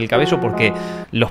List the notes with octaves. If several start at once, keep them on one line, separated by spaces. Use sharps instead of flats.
F3 F#4
G#3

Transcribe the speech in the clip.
el cabello porque los